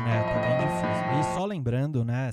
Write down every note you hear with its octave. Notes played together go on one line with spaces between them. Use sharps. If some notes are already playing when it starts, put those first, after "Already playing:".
Already playing: A2
F3 D#5
D#5
A2
D#5
F3 D#5
A2
F3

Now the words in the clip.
É, tá bem difícil. E só lembrando, né?